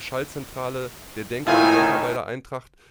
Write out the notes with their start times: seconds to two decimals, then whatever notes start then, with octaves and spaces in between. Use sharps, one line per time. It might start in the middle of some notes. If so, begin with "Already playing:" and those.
1.47 A2 D#3 C4 E4 F4 G#5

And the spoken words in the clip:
Schallzentrale der Denker und Lenker bei der Eintracht,